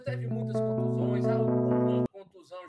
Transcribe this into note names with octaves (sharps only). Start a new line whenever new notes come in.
B2
A3
A3
B2
B2
A3
B2
B2